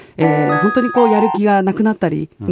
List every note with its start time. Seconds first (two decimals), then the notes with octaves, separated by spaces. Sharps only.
0.22 D4 B4 D5 F#5 B6
0.49 D#6 G#6
0.95 F#5 G5 A#5 C6
1.16 A5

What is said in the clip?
えー本当にこうやる気がなくなったり、うん。